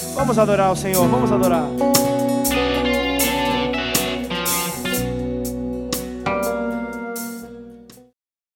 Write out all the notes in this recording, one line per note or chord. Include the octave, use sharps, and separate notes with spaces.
D2 D3 G3 A#3
A3
D4 D#5
F4
D4 A4
F#4 E5
F3
F4
G3 A#3 F5